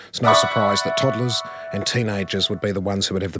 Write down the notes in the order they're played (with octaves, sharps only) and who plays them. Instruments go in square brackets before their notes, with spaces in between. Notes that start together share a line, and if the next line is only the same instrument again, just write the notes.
[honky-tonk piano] D5 E5 F#5 B5 C#6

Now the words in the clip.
It's no surprise that toddlers and teenagers would be the ones who would have the